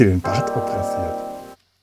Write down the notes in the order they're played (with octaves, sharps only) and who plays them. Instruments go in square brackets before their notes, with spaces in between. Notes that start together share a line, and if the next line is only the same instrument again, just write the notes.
[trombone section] A#2 D#3 G3 [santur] C4